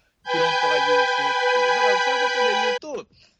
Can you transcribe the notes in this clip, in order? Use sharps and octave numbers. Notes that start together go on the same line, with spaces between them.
B4 G5 G#5 B5 G6